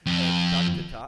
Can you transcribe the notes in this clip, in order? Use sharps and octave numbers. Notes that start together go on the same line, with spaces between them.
F2